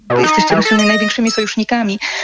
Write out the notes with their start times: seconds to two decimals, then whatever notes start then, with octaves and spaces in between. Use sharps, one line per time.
0.10 B2
0.24 D#4
0.50 E3
0.65 A4
0.79 D#5
1.27 E6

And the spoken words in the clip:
jesteście naszymi największymi sojusznikami.